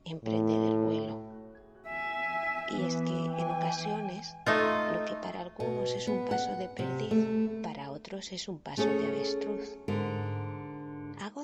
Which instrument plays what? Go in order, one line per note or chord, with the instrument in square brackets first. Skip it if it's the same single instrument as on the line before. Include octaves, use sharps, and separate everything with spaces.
[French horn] A2
[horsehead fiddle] E5 G#5
[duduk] E3 [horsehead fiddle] B3
[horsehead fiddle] G5 G#5
[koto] A3 D#4 F4
[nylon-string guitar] B2
B3
F#5
C3
A3
A3 C#4 G#4 C#5
G#2 D3 A#4